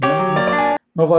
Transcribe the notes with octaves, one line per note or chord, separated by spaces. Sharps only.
G4 C#5
F#3
A#3 D5
D5
D4
G#5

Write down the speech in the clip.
Né? Nova